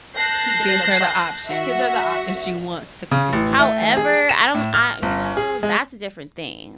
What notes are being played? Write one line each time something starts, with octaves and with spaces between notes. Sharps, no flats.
A5 F#6 G6 A#6 C7
F#4 E5
C#3
A1
A3
G#4
E7
A2
F6
G1
G#4
G#3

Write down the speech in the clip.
keeping gives it a her the option Gives her the option if she yeah, wants yeah. to continue to. talk to them. However, I don't. I you know that's a different thing.